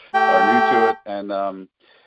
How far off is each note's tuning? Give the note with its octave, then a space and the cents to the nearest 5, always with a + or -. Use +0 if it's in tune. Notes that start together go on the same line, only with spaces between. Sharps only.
A3 +0 G4 -35 G5 +0